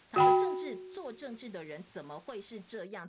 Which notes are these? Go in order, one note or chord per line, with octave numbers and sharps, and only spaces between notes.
F#4 G5 B5